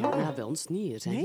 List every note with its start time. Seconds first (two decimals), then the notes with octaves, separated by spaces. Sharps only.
0.04 D4
0.12 C#4
0.21 G#3
0.29 C#4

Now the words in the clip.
Ja. Ja, bij ons niet. Er zijn Nee?